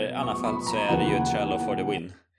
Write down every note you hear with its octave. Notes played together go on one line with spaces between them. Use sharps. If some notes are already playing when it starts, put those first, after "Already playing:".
Already playing: B2 F#3 B3
C#6
B5
A#5
D#2 C#3 E3 F#5